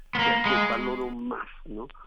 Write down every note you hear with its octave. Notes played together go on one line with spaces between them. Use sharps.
B3
A#3
G#3